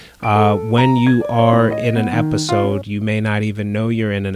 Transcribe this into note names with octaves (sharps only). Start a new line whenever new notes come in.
D7
A4
A#5
G#6
D5
C#5
A2
D#5
B3
D#3
F4
C#4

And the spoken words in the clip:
Uh, when you are in an episode, you may not even know you're in an